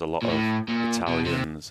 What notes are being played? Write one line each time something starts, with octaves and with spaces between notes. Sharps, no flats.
A#2
A2
A#2
B2
C3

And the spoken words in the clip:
a lot of Italians